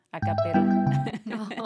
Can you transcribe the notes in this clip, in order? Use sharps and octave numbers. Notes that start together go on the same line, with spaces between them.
G#2 G5
E5
G3 B3 E4 G5
G5
C#3 G5